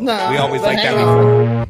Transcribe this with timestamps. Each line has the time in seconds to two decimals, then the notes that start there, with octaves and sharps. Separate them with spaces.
0.19 F#4 A4 E5
0.89 A#2 C#3 G#3 E5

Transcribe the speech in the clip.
No, we always but liked that on. before.